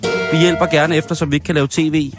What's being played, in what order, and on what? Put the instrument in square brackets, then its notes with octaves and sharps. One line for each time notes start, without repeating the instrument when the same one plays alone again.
[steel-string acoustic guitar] A#4 E5 F5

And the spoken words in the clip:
Vi hjælper gerne efter, så vi ikke kan lave tv.